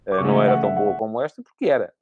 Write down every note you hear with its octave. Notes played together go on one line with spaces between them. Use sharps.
D6
C#3 E3 A3 C#4 F#4 C#6
E5
F#5
E5
F#5